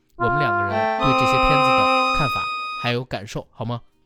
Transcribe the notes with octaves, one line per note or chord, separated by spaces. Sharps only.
F4
A3 G5
C4 D#6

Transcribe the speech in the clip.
我们两个人对这些片子的看法还有感受，好吗？